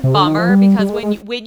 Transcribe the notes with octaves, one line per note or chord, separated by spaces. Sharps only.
C3
D3
D#3
F3
G3
G3
G#3
G#3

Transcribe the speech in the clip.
bummer because when you, when